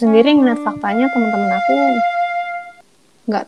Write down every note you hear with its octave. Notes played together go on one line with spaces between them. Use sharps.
C#4
D4
F5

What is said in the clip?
sendiri ngeliat faktanya teman-teman aku nggak